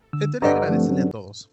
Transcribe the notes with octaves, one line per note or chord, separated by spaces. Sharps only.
D3 E6
G2 D3 B4 D#5 G5 A#5
F3 A3 C4
F#3 C4 C#4